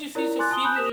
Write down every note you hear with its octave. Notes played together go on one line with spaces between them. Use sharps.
E4 F4 A#4 C#5 D5
G#5 C6 D6 F#6 A6
F4 A5 C6 D#6 G7
G#5 A5 B5 F#6 G6
G4 A#4 C5 D#6 B6 E7